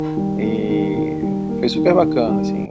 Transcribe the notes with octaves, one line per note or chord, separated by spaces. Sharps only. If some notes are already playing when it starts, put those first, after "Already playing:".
Already playing: D#3
G3
A#3
D#3
D#3
G3
A#3
D#3
D#3
G3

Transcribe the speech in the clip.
E foi super bacana, assim.